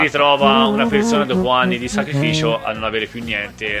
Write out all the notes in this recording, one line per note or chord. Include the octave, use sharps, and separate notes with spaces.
G#3
A#3
G#3
A#3
G#3
A#3
G#3
F#3
F#3
G#3
C#3
D#3